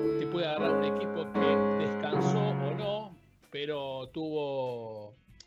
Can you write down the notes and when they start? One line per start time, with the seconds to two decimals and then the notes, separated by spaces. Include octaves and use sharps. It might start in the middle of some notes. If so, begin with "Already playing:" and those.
Already playing: D3 A3 E4 A4
0.56 G#2 G#3 C#4
1.34 G#2 G#3 C#4
2.12 C#2 C#3 F#3